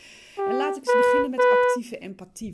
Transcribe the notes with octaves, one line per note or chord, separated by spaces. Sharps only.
G4
B4
B4